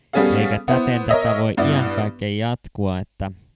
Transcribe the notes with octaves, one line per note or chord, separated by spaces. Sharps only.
G3 B3 C#4 G#4 A4 F5
B3 E4 C5
A#4 C#5 D#5 E5
G2 B3 E4 D5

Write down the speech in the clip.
eikä täten tätä voi iankaikeen jatkua, että